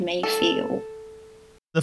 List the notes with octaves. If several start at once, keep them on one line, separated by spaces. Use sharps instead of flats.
A4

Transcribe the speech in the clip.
me feel. The